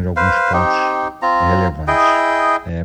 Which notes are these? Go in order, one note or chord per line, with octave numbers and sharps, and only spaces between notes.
B4 C5 F5
C4 D#4 G4
C4 F4 A#5
E4 G#4 D#5 G5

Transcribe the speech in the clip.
de alguns pontos relevantes. É,